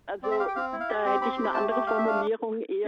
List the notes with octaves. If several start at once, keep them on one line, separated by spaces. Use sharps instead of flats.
C4 D5
E5
G4 F5
G5
C4 F5
E4
F5
G4 E5
C4
C4 B5
C6
G4
B5
A3 A5
G4
A3 F5
E5
D4 F5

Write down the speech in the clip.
Also da hätte ich eine andere Formulierung eher.